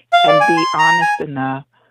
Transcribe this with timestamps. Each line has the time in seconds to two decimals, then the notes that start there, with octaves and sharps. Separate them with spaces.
0.13 F5
0.28 D5
0.41 G#5
0.57 C6
0.78 A#5
1.01 G#5